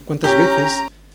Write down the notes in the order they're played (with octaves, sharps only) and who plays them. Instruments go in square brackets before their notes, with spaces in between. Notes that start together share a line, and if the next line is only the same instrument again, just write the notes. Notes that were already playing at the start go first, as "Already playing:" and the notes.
[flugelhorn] C#4 [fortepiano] G4 [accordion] A#5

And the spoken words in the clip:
¿Cuántas veces